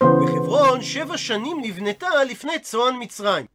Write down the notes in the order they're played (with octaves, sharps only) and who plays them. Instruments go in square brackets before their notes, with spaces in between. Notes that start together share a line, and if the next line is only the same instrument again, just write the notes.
[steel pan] C#3 E3 B3 C5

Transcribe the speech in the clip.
וחברון שבע שנים נבנתה לפני צאן מצרים.